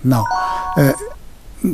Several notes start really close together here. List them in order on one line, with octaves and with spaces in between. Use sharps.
B5 A#5 F#6 F#5 C#6